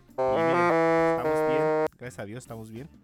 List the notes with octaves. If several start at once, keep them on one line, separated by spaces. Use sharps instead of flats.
C3
E3
F3
E3
D#3